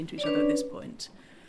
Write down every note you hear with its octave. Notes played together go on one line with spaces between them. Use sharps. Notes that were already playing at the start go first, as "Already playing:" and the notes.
C#4 D4 B4 C#5 D5